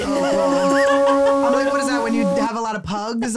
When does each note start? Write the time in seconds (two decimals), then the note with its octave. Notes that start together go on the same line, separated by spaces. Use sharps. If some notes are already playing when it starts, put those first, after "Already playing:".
0.05 C#4
1.90 C#4
2.14 C#4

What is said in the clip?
Oh, cool. I'm like, what is that when you have a lot of pugs?